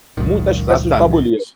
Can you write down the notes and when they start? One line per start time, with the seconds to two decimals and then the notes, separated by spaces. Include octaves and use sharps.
0.17 F#1 C#2 A#2 D#3